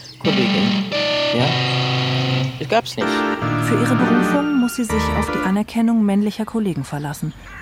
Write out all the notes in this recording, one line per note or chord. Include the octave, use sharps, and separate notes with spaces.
G3 A3
D#4 D5
C3 F#4
A3 D4 E4 F4 G4 A#4
A#2 D#3 D4 E4 F4
F3 F#3 A3 D4 D#4 G4
F6
D#2 A3 A#4 D5 B5
D4 F4 B4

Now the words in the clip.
Kollegin. Ja? Das gab's nicht. Für ihre Berufung muss sie sich auf die Anerkennung männlicher Kollegen verlassen.